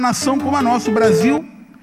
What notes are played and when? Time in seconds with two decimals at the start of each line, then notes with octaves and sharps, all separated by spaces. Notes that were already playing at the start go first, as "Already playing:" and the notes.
0.22 D4
0.40 F#2
0.60 G#4
0.85 A4
1.04 C3
1.21 A#3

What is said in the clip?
nação como a nossa, o Brasil,